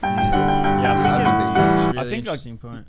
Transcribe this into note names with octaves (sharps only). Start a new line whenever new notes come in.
G2 G5
G5
D3 G3 F#5
G5
G2 G5
G5
D3 G3
F#5
A2 F#5
E3 G3 F#5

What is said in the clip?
You mm. know, Yeah, I think hasn't it- been much. Really I think like, point.